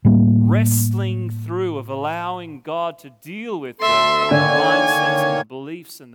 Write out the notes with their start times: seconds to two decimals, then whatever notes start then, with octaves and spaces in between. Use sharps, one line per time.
0.05 A2 G3 A#3
3.80 D2 A4 E5 C6
4.31 D3 D#3 A#3 C#5 G#5